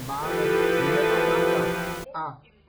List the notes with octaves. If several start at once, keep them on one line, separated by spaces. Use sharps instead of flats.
E3 F3 G4 A4 B4